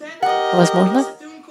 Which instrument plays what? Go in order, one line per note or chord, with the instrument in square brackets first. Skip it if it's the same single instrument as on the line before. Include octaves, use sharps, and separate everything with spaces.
[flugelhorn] G4 [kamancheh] A#4 D#5 [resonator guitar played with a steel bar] F#5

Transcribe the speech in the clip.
возможно,